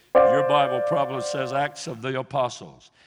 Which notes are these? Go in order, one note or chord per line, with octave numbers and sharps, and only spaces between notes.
C5 D5 F5 F#5 D6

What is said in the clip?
Your Bible probably says acts of the apostles,